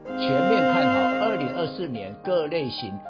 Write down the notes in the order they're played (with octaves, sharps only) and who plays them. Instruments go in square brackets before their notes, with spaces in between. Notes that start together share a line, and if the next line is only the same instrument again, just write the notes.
[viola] C4 F5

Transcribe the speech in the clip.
全面看好二零二四年各类型